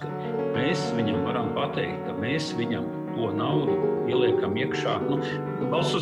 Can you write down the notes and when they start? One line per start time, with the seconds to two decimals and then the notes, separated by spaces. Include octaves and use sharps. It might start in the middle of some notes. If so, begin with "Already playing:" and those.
Already playing: D3
0.09 F#3 A4
0.24 A#3
0.34 C#4 A4
0.54 D3
0.69 F#3
0.84 A#3
0.98 C#4
1.13 D3 A4
1.28 F#3
1.43 A#3
1.58 C#4
1.74 D3
1.88 F#3
2.03 A#3
2.18 C#4
2.33 D#3
2.48 F#3
2.63 A#3
2.78 D#3
2.93 D#3
3.07 F#3
3.22 A#3
3.38 D#3
3.52 D#3 F#4
3.67 F#3 G4
3.82 A#3 G#4
3.97 D#3 F#4
4.12 D#3 F#4
4.27 F#3
4.32 G4
4.42 A#3
4.52 G4
4.57 D#3
4.72 D3
4.86 G3
5.01 B3
5.16 D3
5.31 D3
5.46 G3
5.61 B3
5.77 D3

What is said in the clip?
ka mēs viņam varam pateikt, ka mēs viņam to naudu ieliekam iekšā. Nu, valsts